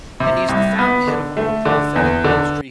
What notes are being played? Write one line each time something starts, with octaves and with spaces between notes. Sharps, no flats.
C3
C2
B3
D3
A3
D3
E2
D3